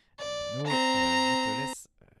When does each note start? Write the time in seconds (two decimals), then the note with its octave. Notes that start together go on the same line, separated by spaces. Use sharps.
0.19 D5
0.66 C4 A#5